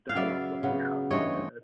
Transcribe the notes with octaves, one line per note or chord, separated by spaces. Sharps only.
F5
C#3 F#3 B3 D5 E5
C#3 F#3 B3
G2 E3 A3 C4 C#5 D#5